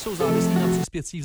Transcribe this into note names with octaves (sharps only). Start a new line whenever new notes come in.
C3 F3 A3 A4
F#4